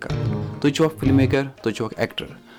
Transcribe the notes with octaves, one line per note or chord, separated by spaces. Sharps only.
A#2 D3
G#2
G2 B2 C#4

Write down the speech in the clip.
کَتھ تُہۍ چھِو اکھ فِلم میکر تُہۍ چھِو اکھ ایٚکٹر